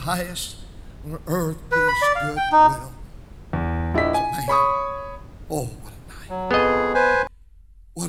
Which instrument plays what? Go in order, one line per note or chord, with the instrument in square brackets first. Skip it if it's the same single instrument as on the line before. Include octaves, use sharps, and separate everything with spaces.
[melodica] B4
B5
D5
F5
G5
D#4
[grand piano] E2
A#1 E4 D#5 B6
G#5
C#5 B5 C#6 D#6
[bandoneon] F#3
[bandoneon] F2 G#4 [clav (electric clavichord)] B3 D#5
[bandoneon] B4 C5 G#5